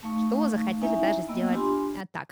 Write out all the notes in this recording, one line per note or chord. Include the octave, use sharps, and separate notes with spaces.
A3 D#4 F5 C#6
C#4 D#4 E4 E5 G#5 A#5
A#3 B3 D#5 G5 E6
D4 F4 G4 G#5 B5 C6